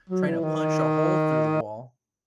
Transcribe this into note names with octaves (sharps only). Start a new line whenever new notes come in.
F#3
E3
D#3